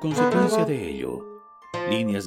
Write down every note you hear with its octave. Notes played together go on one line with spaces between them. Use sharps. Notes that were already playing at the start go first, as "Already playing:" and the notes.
C#3
D3 B3
A3 B3
G#3
A3
F3